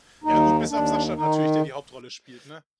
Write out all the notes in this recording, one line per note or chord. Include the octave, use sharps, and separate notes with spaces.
D#2 D#4
D#2 D4
D#3 D#4